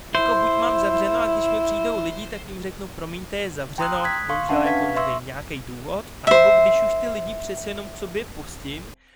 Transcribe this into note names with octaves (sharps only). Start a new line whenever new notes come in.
E4 C5
G5 A#5 C6 D#6 E6 F#6
D#6 F#6 G#6 B6
F5 C6 C#6
C#4 D4 E5 F#5 A5
B4 F5 C#6 G#6 B6
E5 C6 C#6 E6
C5 E5